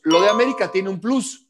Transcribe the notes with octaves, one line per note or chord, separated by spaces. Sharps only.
A4 C5 F5 B5
C6
D6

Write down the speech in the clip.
Lo de América tiene un plus,